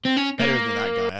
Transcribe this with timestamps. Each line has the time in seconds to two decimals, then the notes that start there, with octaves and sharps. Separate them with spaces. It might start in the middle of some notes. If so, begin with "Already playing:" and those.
0.05 C4
0.17 C#4
0.40 A#3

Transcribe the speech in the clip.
better than that guy.